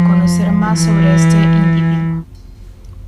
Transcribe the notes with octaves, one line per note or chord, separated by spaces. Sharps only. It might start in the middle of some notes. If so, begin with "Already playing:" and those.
Already playing: F3
E3